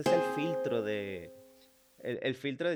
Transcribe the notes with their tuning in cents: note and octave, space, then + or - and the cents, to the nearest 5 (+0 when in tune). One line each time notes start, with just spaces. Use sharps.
C4 +0 G#4 +0 C5 +5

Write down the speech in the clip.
es el filtro de... El, el filtro de...